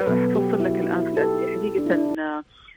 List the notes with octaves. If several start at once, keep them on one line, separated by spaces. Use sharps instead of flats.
B4
B2 F#3 B3 A4
G4
E4
F#4
E4
A4
G4
D4
E4
D4